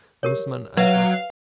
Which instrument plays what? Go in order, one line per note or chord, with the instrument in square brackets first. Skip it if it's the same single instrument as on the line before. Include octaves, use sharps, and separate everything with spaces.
[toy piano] G4 A#4 C#5
[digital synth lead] F#3 [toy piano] B4 E5 [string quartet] F5